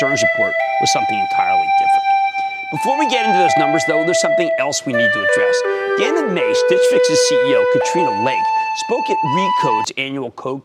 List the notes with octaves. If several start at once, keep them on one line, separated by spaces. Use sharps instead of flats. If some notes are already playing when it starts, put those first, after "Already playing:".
Already playing: E5
G5
A5
G5
E5
D5
B4
G4
B4
A4
B4
A5
B5
A5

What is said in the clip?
earnings report was something entirely different. Before we get into those numbers, though, there's something else we need to address. At the end of May, Stitch Fix's CEO, Katrina Lake, spoke at Recode's annual Code